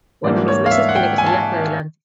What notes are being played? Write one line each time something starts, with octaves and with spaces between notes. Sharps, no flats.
G#2 E3 G3 A#3 D4 D5
C#5
F5
E5
F#5
G5
G#5
A5
G#5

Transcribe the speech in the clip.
o en unos meses tiene que salir hacia adelante.